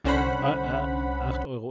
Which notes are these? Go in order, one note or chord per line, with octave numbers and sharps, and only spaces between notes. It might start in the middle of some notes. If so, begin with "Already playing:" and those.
C2 D3 C#4 C5 F#5 B5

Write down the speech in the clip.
Ah, äh, 8 Euro.